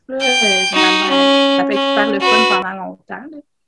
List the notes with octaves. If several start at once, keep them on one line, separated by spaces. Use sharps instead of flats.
G5
D#4 F#4
C#4
C#4
F#4 B4